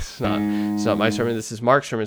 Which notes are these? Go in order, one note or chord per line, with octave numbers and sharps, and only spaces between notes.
G#2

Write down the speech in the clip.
not it's not my sermon. This is Mark's sermon.